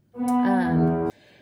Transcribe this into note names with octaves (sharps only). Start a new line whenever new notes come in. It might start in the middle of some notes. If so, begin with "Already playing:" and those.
B3
E2